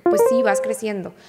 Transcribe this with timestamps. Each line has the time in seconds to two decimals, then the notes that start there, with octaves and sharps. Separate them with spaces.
0.06 F4
0.13 D5
0.19 A#4
0.26 C5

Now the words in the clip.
pues sí, vas creciendo.